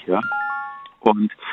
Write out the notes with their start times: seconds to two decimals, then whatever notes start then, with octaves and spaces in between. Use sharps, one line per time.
0.23 F6
0.32 G#5
0.41 A6
0.50 C#6